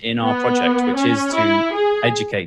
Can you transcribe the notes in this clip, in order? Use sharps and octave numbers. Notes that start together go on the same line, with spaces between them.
B3
C#4
E4
G#4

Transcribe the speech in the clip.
in our project which is to educate